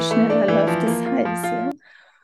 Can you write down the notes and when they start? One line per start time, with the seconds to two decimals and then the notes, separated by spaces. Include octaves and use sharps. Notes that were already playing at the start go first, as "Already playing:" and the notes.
Already playing: E3
0.11 A3
0.30 D4
0.48 E3
0.67 F3
0.86 A#3
1.06 F4
1.25 F3
1.44 F4